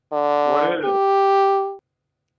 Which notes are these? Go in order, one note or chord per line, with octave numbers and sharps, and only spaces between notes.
D3
G4